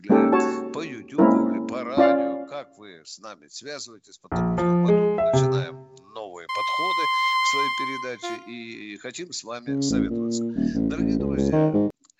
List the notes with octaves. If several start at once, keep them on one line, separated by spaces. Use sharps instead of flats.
G#3 A#3 C#4 D#4 G4 A4
F#4 C#5 A5
G#3 A#3 C4 C#4 E4 A#4
C#4 F4 D5 F5
A#1
F3
G#3
E5
C3
C6
F4
C#3
A1
A#2
D#1
A1
A1
C#2
C#2
D#3
G#2